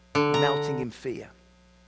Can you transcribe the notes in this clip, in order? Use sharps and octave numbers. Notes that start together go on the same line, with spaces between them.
D3
A#5